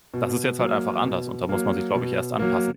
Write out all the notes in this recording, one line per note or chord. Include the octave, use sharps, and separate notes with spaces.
B2
F#3 A#3
B2
F#3 A#3
B2
F#3 A#3